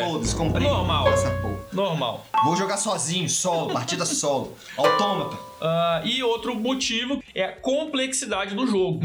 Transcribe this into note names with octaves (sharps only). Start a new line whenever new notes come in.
A#1 G#2
F#2 B2
C#5 C6
A5 C#6
C4 A#4 B4 D5